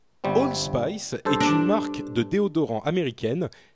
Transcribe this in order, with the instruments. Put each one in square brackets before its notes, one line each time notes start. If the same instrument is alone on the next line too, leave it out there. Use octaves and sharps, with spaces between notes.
[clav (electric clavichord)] G1 G3 C4
G2 A4 C5
[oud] D4